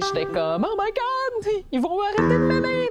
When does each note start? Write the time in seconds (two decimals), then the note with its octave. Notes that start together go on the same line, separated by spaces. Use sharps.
0.02 G4
2.18 E2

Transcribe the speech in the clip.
J'étais comme, oh my God, ils vont arrêter de m'aimer.